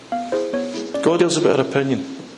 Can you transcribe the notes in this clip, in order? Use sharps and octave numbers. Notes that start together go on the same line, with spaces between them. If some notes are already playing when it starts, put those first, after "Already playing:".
B3 F5
E4 G#4 C5
B3 C#5
E4 G#4
C#4 D5
F4 G#4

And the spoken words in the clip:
God cares about our opinion.